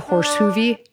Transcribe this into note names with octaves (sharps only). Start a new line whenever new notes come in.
D4
D5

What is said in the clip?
horse hoovy?